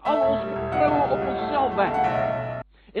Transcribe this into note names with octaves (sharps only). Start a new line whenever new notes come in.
A3 E5
E1
G3
E1
C#2 F#5
C#2
G3
A1
A3
E2
A3
C#2
F#5
B1 E5
B1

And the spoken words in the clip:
al ons vertroue op onsself weg. En